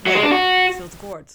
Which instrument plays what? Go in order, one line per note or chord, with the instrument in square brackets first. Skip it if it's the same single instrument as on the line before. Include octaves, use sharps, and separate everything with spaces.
[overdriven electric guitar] F#3
G#3
D4
F#4